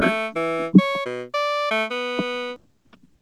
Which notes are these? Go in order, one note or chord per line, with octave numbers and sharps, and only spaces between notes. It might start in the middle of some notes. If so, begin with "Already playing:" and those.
A3
E3
C#5
B2
D5
A3
B3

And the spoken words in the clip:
right.